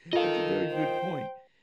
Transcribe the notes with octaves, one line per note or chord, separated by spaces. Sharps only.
F4 A4 A#4 D#5 F5
C5 G5